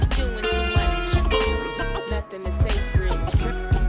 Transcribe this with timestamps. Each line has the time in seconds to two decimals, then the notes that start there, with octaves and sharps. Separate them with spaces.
0.44 F4 A4 F5
1.32 A4 A#4 C5 C6
1.79 G6